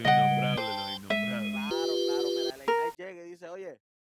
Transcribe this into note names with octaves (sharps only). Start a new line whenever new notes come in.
C#3 G3 D#5 F#5
C5 G5 A5
G#3 E5
F4 G4 B4
A#4